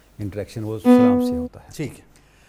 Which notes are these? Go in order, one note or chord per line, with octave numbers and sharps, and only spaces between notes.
B3